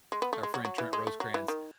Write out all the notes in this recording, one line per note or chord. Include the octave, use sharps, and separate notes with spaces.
G#3
B3
A3
G#3
F#3
F#3
E3
G#3
A3
F#3
E3
D#3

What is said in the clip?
our friend Trent Rosecrans